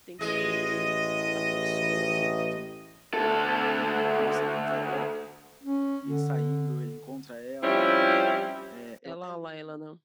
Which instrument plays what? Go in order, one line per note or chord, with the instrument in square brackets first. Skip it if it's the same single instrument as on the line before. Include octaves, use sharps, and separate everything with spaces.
[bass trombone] A1 [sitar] G#3 [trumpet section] D#5
[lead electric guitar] D2 A4
[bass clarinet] C#4
D3
[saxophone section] F3 G3 C4 C#4 E4